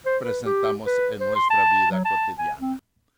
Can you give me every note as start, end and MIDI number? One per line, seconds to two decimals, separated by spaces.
0.06 0.18 72
0.24 0.39 71
0.46 0.73 67
0.86 1.10 71
1.20 1.34 72
1.35 1.46 84
1.50 1.90 81
1.91 2.01 54
2.05 2.31 81
2.38 2.52 80
2.60 2.74 60